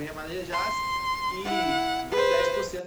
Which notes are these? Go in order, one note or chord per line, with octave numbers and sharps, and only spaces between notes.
C6
E4 F#5
B4 C5